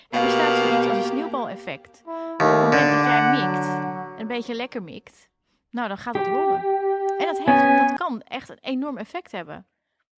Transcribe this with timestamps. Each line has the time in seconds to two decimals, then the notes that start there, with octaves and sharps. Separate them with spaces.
0.14 B2 A#3 G4 F5
2.07 E4
2.40 D#2 A3
2.72 D3 D5
3.05 F#5
3.42 F#3
6.15 G4
7.48 B3 C#4 G#5